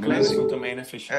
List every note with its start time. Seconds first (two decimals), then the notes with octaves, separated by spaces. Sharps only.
0.07 D4
0.17 G#3
0.27 A4
0.37 G4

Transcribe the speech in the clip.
Cleberson assim, também, né? Fechado.